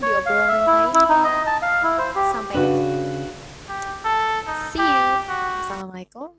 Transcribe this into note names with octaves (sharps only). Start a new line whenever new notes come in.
C#5
F5
E5
E4
E4
D#4
D#5
A5
F5
E4
C5
G4
C#3 D4 F#4 B4
G4
A4
D#4
G4
F#4